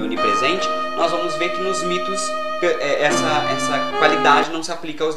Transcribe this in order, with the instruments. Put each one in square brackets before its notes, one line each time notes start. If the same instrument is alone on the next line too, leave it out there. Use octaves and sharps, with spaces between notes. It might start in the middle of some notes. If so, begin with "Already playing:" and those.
Already playing: [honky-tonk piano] F3 C4 F4 A#4
[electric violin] D#5
D#5
D#5
[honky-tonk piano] C3 F3 C4 F4 [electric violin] D5
[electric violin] G#4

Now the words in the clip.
onipresente, nós vamos ver que nos mitos é, essa, essa qualidade não se aplica aos